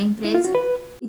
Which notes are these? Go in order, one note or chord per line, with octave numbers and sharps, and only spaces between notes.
E4
F4
F#4
B4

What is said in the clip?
empresa e